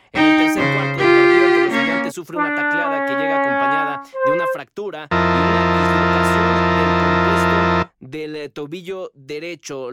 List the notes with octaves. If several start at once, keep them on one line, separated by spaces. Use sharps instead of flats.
D#4 G5
C#3 C5
F4 G4
A#3 C#4
D4
C#4
C5
F2 F3 E4 A#4 D#5 A5